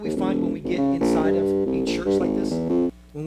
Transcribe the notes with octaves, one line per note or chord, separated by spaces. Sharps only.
D#2
E1
G#1
C#3
A#1
G2
C2
A#1
G2
G#1
E2
F2